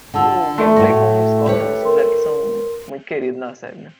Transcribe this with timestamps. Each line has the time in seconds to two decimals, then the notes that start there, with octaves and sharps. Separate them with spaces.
0.14 D3 F4 F#5 A5 E6
0.58 A3 A4 D5 C6
0.76 A2 F#4 A#6
1.46 G4 B4 C#5
1.82 A#4 C6